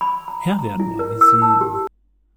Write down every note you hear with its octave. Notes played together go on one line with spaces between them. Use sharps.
B5
A#5
A#5
E4
A#4
E6
A5
G4